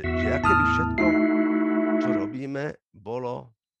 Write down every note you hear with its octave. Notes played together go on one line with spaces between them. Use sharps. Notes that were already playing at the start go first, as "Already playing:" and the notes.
E2 F#4 E5
E2 A2 A5 D#6 F6
A3 D#4 E4 F#4 C7